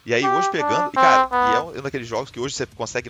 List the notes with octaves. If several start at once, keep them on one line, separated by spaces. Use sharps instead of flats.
G4
D4
C4
B3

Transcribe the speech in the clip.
E aí hoje pegando, e cara, e é um daqueles jogos que hoje você consegue